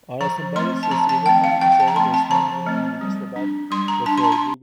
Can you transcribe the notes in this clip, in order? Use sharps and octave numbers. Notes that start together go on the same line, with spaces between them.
F3 A#5
A3 C4 C6
A5
F3 A#5
A5
A3 C4 G5
F5
F3 G5
G5
A5
A#5
A3 C4 C6
A5
F3 A#5
A3 C4
G3
D4
G3 C6
A#5
D4 A5
C6
A#5
C6